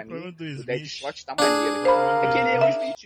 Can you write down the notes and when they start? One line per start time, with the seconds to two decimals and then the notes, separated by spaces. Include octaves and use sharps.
1.39 D4 G#4
1.85 A#4 C5 F5 B5
2.61 E5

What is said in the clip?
problema mim, do o Deadshot tá maneiro. O problema do É que ele é o Smith.